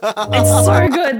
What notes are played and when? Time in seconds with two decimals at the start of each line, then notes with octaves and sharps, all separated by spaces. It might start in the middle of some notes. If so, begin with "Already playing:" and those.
0.23 G2 G#3
0.38 A#3
0.53 D#4
0.66 E4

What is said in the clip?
it's so good.